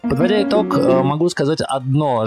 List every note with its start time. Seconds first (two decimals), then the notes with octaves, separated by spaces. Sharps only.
0.04 A#3
0.21 A#3
0.37 C#4
0.55 F#3
0.72 C#4
0.88 F#3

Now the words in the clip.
Подводя итог, э, могу сказать одно.